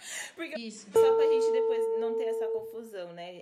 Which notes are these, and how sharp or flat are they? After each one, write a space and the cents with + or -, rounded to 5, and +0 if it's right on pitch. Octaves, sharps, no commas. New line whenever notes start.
A4 +40